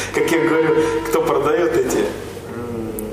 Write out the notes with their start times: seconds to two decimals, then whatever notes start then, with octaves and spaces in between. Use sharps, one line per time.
0.12 E4 A#4